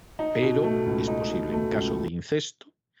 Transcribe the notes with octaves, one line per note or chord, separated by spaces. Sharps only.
D#4
B2
A3
C#2
D#4
B2
A3
C#2